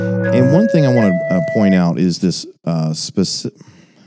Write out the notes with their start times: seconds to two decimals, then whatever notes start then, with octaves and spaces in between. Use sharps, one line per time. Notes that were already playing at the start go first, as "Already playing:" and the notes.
Already playing: A2 F#3 B4
0.24 C#5
0.97 E5